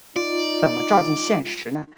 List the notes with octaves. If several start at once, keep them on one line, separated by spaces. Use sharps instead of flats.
D#4 F4 D5